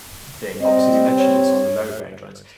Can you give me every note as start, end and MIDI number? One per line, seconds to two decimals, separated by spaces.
0.61 1.62 55
0.61 1.62 60
0.61 1.07 75
1.17 1.81 73